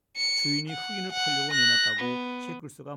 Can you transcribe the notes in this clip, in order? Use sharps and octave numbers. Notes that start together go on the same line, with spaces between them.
C#7
F#5
F#5
F#6 A#6
B3